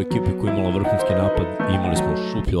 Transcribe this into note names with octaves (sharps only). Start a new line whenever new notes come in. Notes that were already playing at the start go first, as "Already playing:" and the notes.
Already playing: B3
F#3
E4
D#4 D#5 F#5
C5
B4 D#5
D#4
B4
A4
A3 B4
G5
D#5 F#5
F#3
A4